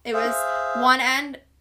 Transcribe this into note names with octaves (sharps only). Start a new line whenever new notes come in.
G#4 C5 E5 F5